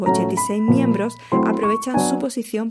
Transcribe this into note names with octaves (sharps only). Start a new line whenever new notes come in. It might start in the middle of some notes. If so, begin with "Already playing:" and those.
A2 F#3 A3 C#4 A#5
B5
A#2 F3 A#3
F#3 A3 C4 E4 C6
C#6
F#3 B3 D4 G#5